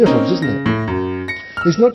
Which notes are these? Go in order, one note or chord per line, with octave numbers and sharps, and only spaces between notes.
A#3 C4 C#4 D#4
C#3 A#6
A2
F#2
A#6 C#7
E6 F6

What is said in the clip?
difference, isn't it? It's not